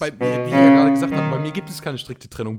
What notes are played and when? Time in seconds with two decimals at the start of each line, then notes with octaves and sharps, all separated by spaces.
0.20 B2
0.51 C#3
1.11 D#3